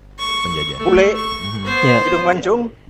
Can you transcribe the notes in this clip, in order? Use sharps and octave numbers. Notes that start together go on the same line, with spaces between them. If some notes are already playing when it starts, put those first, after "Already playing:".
C#6
A3
C#6
B3 C5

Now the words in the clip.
Penjajah. bule, Mhm. Ya. hidung mancung,